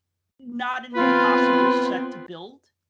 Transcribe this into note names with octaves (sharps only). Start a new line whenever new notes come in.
B3 C4 F4 B4